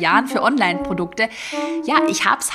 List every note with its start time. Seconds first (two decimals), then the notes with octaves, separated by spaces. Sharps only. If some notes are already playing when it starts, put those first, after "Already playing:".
0.11 C#4
0.30 C4 D4
0.52 D4
0.71 C#4
1.53 D4 D#4
1.66 E4
1.80 D#4
1.94 D#4 E4